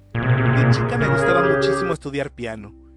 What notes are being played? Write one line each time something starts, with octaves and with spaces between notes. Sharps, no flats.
A#2 G#4
C3
A#2
C3
A#2
C3
A#2
C#3 A#4
G#4
G4
G4